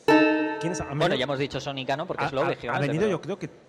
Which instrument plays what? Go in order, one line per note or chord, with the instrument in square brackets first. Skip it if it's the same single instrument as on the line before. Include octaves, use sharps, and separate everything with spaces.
[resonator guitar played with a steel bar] D#4 A4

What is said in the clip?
¿Quiénes han Bueno, ya hemos dicho Sonicano porque ha, es lo ha- legio. ha venido yo creo que